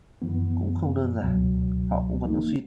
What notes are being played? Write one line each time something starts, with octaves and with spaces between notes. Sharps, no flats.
F#2 E3 B3
C#2 B2 F#3
E3 A#3 D#4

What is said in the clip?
cũng không đơn giản, họ cũng có những suy